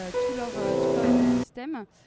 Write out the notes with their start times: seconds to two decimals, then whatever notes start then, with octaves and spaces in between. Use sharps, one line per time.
0.14 B4
0.52 E2 A2 C3
1.02 B1 B3